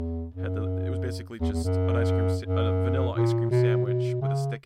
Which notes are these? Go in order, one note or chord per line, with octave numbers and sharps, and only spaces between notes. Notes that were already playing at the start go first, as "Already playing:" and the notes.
Already playing: E2
F#2
E2
E2
F#2
F#2
A#2
B2
B2
C#3